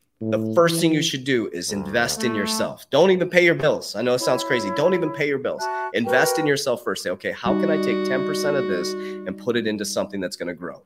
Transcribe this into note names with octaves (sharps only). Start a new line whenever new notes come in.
A2
E3
D2
A3
E4 C#5
F#4 E5 A5 F#6
F#4 A#4 B4 G5
G3 D#4 F#4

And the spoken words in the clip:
the first thing you should do is invest in yourself. Don't even pay your bills. I know it sounds crazy. Don't even pay your bills. Invest in yourself first. Say, okay, how can I take 10% of this and put it into something that's going to grow?